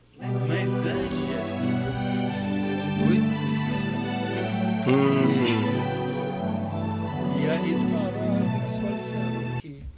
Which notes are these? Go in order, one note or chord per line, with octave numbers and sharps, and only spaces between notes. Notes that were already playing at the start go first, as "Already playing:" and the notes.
B2 G3 B3 G4
B4
G2 E3 B3 C#5
E5
B2 G3 B3 F#5
G5
G2 D3 G3 A5
G5
G2 D3 A3 A5
B5
A2 G3 B3 A5
F#5
A2 F#3 A3 G5
A2 E3 B3 B5
A5
C#3 F#3 B3 G5
G2 E3 A3
A5
E2 D3 F#3 B3 B5
A5
A2 F#3 B3
B2 A3 A5
A5
E2 B2 A3 A5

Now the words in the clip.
né? Mas antes, Jefinho, eu, eu era doido para conhecer a escola de samba. Hum. Era, era louco. E a Rita falava, ah, tem uma escola de samba aqui.